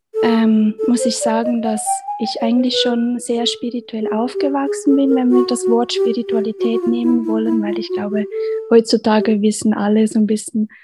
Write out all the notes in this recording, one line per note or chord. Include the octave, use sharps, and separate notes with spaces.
A4
A4
C5
D5
D#5
F#5
G5
G#5
G5
C#5
C5
B4
A4
G#4
G4
G#4
A4
A#4
F#4
F#4
G4
G4
F#4
F#4
F4
E4
E4
E4
F4
F#4
G4
A4
G4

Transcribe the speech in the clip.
ähm, muss ich sagen, dass ich eigentlich schon sehr spirituell aufgewachsen bin, wenn wir das Wort Spiritualität nehmen wollen, weil ich glaube, heutzutage wissen alle so ein bisschen,